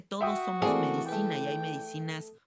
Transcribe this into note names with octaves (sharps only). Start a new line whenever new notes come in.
F#4 E5 G5 D#6
E3 A3 A#3 C4 G#4 D5
A3 B4 G5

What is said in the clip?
todos somos medicina y hay medicinas